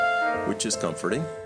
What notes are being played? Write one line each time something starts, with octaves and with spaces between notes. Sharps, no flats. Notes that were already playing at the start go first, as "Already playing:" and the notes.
Already playing: F5
A#3 D#4